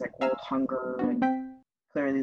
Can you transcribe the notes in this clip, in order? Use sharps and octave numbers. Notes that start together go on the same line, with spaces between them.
E5 F5 G#5 A#5 E6 F6
B3 D4 F#4
C4 G5 B6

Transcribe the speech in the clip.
like world hunger and clearly